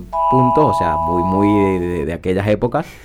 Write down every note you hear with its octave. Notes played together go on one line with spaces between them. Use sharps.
E5 G#5 B5